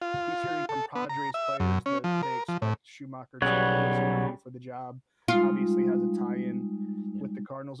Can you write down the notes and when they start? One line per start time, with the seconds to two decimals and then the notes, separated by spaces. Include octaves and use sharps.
0.02 F4
0.69 A4
0.96 B3
1.09 A#5
1.34 E5
1.60 F#2
1.86 C#4
2.04 F3
2.23 A#4
2.48 F3
2.62 A2
3.42 B1 C#3 G3 C#5 F#5
5.28 G3 G#3 D#4 F4